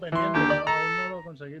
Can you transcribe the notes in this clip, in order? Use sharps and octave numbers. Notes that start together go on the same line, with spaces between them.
E3 C6
D#2 D3 G4
D5
A4 A#5